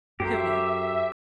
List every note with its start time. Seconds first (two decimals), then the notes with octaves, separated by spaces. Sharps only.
0.20 F#2 F#4 G4 A4 C5 E5 A#5